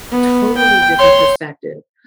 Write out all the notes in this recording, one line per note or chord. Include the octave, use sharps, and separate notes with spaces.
B3
G5
C#5 C6